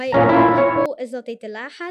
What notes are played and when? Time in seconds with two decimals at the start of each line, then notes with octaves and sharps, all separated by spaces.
0.12 A#2 C#4 A#5
0.29 E4 F4
0.58 C#5